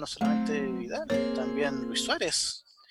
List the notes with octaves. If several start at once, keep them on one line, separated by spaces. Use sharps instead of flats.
F#3 A3 C4
A#3 C4 G#4 C#5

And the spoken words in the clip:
no solamente Vidal, también Luis Suárez,